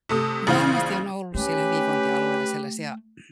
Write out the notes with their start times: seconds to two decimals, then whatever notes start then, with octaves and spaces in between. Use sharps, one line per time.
0.09 C3 A3 D#6
0.47 A#1 C#3 E3 C5 F5
1.35 A3 C#4 G4 B4